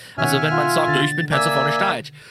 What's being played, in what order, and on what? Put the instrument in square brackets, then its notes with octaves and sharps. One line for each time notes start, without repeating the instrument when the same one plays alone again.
[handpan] B2 D#3 F#5 [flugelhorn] C#4 [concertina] E5 G#5 F6
[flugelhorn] F4 [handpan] F#5
[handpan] D3 [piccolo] A6
[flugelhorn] A#3 [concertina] D5 E5 G#5 [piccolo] E6